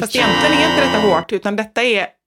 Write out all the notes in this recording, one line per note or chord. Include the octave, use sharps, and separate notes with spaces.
F2 A#2 D3 A#5 B5 G6